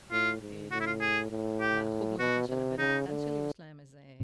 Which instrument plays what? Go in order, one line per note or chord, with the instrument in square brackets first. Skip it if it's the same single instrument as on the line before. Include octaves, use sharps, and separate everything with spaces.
[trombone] A2 [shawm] F4
[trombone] G#2
[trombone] A2 [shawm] F#4
[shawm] E4
F4
G#4
[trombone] A2
[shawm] G4
[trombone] B2 [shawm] F#4
[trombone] C3
[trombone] C#3 [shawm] D#4
[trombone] D3